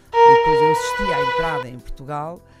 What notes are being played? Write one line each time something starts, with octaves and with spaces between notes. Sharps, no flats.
A#4
A#4
B4